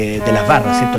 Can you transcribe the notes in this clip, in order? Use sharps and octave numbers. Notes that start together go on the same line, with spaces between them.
G#3
B3